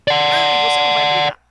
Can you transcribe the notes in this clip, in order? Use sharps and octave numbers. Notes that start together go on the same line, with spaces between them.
D5 F#5